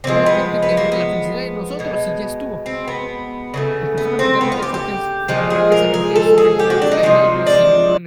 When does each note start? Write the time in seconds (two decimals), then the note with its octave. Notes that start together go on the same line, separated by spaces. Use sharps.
0.04 C3 F3 G#3 C4
0.26 B3
0.63 B3
0.77 A#3
0.92 B3
1.79 B2 G#3
2.66 C4
2.88 B3
3.54 C#3 F3 A3
3.98 B3
4.19 C4
4.41 B3
4.52 F4
4.62 G4
4.74 G4
5.28 A#2 F3 G#3 G4
5.50 G#4
5.72 A#4
5.94 G#4
6.16 A4
6.38 G#4
6.59 G4
6.70 F#4
6.82 D4
6.92 D#4
7.03 C3 F3 G#3
7.47 D4